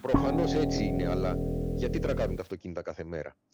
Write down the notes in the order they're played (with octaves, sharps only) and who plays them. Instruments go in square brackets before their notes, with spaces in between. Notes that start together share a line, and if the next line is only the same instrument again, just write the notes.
[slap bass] E1 C#4